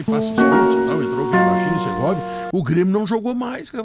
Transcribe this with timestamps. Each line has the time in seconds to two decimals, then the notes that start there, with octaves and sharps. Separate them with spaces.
0.08 A3
0.38 A#3 C#4 F#4
0.52 A#4
1.33 F#3 F4